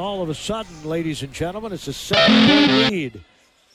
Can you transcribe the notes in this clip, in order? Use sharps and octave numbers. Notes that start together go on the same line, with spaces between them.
D5 E5
A3 C4
C#4 D4
C3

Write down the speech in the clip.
all of a sudden, ladies and gentlemen, it's a seven point lead.